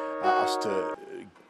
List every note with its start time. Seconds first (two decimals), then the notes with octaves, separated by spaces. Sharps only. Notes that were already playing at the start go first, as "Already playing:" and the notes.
Already playing: D#4 A#4 C#5
0.24 F#4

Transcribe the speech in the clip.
uh, us to